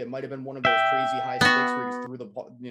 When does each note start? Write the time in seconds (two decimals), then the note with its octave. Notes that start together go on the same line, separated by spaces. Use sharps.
0.65 E5 G5
1.41 B3 F#4